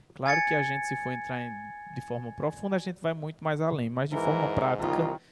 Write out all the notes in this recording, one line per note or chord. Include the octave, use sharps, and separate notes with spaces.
G#5 G#6 A6 C#7
G#2 E3 A#4
C2 D#3 F4